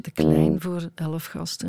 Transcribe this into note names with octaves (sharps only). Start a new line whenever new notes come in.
D#2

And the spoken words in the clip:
te klein voor elf gasten.